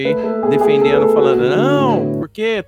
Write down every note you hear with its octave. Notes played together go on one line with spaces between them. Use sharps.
A3 B4
A3 A4
B2 G#4
A3 G#4
B2 A4
B4
A3 A4
B3 F#4
D3
D3
A2
B3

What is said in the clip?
aí, defendendo, falando, não, porque